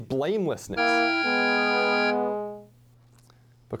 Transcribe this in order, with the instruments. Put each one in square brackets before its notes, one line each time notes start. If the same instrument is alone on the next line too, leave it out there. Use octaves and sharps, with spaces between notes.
[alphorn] A#3 [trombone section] E4 [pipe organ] G5 F6 G#6
[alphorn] G#3 [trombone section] B3